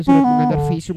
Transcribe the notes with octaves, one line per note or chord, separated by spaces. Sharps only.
C#4
B3
F3
D3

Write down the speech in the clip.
surat mengantar visum